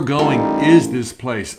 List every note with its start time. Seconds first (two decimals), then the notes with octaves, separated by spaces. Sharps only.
0.19 A1 G3 D#4 F4 A4 A#4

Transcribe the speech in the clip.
going is this place